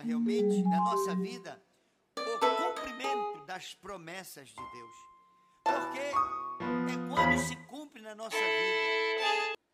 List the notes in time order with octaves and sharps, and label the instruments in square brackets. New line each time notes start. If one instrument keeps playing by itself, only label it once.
[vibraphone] A#3
G#4
G3
F#3
G#5
C6
G4
F#3
[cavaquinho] D5
A4 B4 E5
D#5
G#4
[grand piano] C6
[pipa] B2 E3 A5
[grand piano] C#6 D#6
F3 B3
[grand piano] E2 [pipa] C#3 F3 [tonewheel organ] B5
[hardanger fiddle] E4 A4
G#4 A5